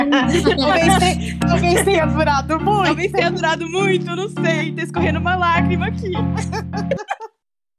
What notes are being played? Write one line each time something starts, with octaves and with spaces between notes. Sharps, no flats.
D#2 C#3 F3 A#3 D4
D#2 C#3 F3 A#3 D4
D#2 C#3 F3 A#3 D4
D#2 C#3 F3 A#3 D4
D3 F#3 A3 D4 F4
D3 F#3 A3 D4 F4
D3 F#3 A3 D4 F4
D3 F#3 A3 D4 F4
F2 C3 F3 G#3 C#4
F2 C3 F3 G#3 C#4
F2 C3 F3 G#3 C#4
C3 F3 G#3 C#4